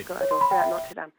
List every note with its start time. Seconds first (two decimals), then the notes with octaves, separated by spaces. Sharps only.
0.21 C#5
0.31 C6
0.41 B5
0.51 G5
0.61 E5